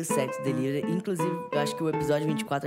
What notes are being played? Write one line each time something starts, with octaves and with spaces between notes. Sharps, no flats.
A3 B4
C5
D#3
A3
D#3 B4
C5
A3 B4
D#3 A4
A3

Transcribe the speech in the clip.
o sex delivery. Inclusive, eu acho que o episódio 24